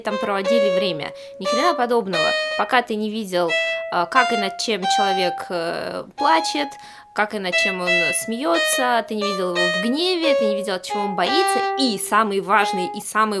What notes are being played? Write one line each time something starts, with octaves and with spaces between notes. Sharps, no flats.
C5
C#5
D5
D#5
E5
F5
G5
G#5
E5
E5
D#5
D5
D#5
C#5
G#4
G4
G#4